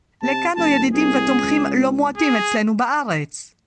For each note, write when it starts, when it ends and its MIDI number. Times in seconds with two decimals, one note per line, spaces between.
0.22 0.46 48
0.22 0.46 81
0.56 0.91 30
0.56 0.83 81
0.93 1.25 36
0.93 1.72 68
1.30 2.17 37
2.17 2.55 68